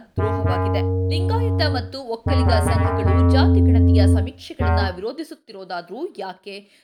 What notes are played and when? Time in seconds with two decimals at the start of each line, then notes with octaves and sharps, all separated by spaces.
0.18 F#2
0.44 F#2
2.26 F2
2.46 E2
2.65 F2
2.75 F2
2.84 F#2
3.05 F2
4.60 E2